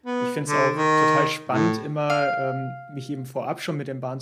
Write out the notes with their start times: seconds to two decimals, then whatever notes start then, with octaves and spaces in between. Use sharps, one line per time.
0.06 B3
0.47 D3
0.74 D#3
1.50 A2
2.10 F5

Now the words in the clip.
Ich finde es auch total spannend, immer ähm, mich eben vorab schon mit den Bahnen